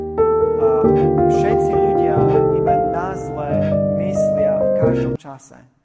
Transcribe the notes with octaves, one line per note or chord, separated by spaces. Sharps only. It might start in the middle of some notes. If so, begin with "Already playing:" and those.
Already playing: D#2 D#3 G4
A4
A#4
A4
D#2 D3 G4
F4
F4
G4
G4
G4
F4
C2 C3 D#3 G4
A4
G4
F5
G2 D3 D#5
D5
D#5
D#5
C5
C2 A#2 A#4